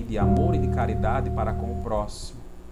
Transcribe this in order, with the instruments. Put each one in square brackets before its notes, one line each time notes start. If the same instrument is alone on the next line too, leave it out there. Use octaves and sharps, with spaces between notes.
[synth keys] D#2 A#2 G3 F#4 F5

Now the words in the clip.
de amor e de caridade para com o próximo.